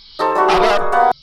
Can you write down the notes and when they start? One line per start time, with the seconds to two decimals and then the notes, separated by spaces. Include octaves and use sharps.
0.19 D#4 G4 A4 C5
0.35 G3 A3 F#4 C#6
0.58 A#3
0.79 G#4
0.92 A#3 B3 G4 F#5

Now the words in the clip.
aber